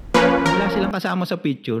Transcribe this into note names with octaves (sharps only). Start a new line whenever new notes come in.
F3 A#3 C#4 B4
A#4